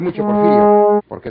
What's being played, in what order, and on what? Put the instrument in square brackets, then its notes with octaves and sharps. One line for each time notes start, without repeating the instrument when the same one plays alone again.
[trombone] G#3